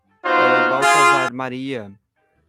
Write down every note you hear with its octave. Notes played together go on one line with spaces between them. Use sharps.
B3 D#4 F4 F#4 C5
F4 G#4